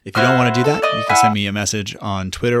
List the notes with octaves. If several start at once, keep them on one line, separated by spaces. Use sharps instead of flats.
E4 F#4 C5 F6
A4
D5 D#5
E4 F#5 G#5 F6